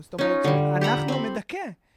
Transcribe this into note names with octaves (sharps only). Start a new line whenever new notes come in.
C#4 D#4 F4
D3 G3
G4 A4 A#5 B5
C4 B5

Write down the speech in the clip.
זאת אומרת, כן. אנחנו המדכא.